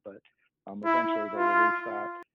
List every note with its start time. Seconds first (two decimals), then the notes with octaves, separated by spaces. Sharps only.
0.85 E4
1.36 F4